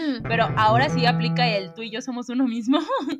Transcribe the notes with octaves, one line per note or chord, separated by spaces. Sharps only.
D3
C3
E3
D3
C3
A2
B2
D3
E3